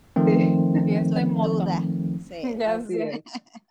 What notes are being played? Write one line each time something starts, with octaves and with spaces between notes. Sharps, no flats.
D#3 F3 A3 C4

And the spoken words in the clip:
Sí. Fiesta en moto. Sí. ya sé.